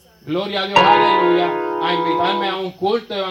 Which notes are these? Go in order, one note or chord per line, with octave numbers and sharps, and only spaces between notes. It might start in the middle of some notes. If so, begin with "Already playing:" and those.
D#4 F4 G#4 B4 A#5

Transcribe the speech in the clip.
gloria a Dios, aleluya, a invitarme a un culto,